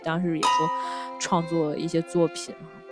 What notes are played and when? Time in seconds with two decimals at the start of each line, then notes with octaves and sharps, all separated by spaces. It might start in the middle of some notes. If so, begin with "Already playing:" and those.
0.43 A#5 B5 D#6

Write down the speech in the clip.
当时也说创作一些作品，